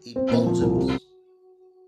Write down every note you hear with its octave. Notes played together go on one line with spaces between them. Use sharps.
C4
A#2
F3
C2
C3